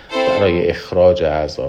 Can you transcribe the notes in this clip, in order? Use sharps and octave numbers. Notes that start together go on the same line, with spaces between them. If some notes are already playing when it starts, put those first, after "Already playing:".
C4 E4 A4 C5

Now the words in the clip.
برای اخراج اعضا.